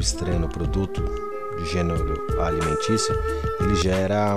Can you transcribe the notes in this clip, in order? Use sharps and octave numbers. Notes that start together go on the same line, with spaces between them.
E4
F4
F#4
G4
G#4
A4
G#4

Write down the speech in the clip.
estranho no produto de gênero alimentício, ele gera